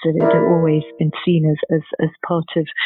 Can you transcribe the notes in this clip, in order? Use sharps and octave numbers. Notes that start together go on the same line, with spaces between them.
E4 A#4 D5 D#5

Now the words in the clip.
That it had always been seen as, as, as part of